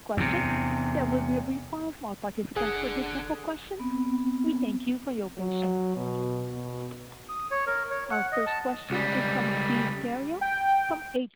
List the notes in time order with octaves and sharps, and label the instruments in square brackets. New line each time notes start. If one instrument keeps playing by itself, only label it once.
[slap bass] E2 C3
[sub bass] F#1 [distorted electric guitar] D3 F#5 [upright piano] G#4
[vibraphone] B3 C4
[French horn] F#3
B2
B2
[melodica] D#6
C#5
A#4
C#5
F#5
D#5
A5
[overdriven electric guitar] C#2 G3
[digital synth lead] G5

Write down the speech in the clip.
question. There will be a brief pause while participants register for questions. We thank you for your patience. Our first question is from Steve Theriault from Eight